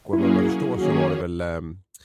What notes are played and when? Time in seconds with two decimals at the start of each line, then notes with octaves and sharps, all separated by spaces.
0.13 F#3 A#3 C#4 E4 G#4
0.78 D#3 A#3 C#4 F#4 G#4 C#5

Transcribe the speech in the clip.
Och vad jag förstår så var det väl um,